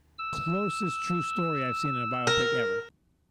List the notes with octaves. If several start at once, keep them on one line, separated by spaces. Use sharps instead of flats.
E6
A#4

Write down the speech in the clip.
closest true story I've seen in a biopic ever.